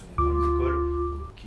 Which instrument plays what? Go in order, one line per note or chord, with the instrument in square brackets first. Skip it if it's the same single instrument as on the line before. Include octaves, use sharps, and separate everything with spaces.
[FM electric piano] D2 D6 [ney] F4